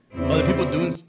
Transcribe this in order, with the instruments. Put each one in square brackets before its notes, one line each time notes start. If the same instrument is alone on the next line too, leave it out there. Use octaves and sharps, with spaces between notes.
[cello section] E2 C#3 C4 E4